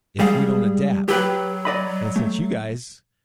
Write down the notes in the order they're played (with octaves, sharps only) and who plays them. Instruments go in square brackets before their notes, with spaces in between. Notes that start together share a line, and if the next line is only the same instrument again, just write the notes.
[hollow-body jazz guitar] G3 G#3 F5 [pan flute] G#4
[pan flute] F#3 [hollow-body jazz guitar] G4 B4 G5
[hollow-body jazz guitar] D5 D#5 B5
A3